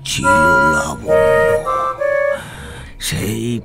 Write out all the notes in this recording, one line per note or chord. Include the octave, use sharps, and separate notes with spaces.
C#5 B5 F6
A#4 C#5 D#5
C5 D6 E6
C#5 D5